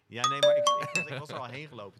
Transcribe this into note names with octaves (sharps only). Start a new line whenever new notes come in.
D#6
D5
C#6
E7